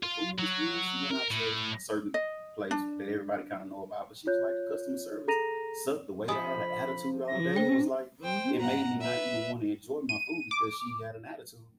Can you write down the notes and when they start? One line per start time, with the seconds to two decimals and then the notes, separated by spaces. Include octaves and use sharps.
0.03 F4
0.39 F#3
1.10 A#4
1.30 A2
2.14 D#5
2.71 D4
4.27 F4 C#5 F#6 G6
5.28 G#4 A4 A#5 A#6 D#7 F7
6.28 F3 D4 A4 D#5 G#5 B5 D#6
7.28 A#6
7.56 C5 G5
8.23 C5 G5
8.59 F#5 A#5
9.01 B4 E5
10.09 D#7
10.51 D6